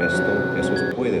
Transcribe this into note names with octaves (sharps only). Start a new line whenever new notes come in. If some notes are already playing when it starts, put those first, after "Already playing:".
Already playing: C3 F#6
F#3 C#4
C3
F#3 C#4
G#6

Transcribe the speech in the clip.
esto Jesús puede